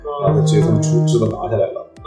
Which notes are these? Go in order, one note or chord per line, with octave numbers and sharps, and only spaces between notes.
D#3
E3
D#3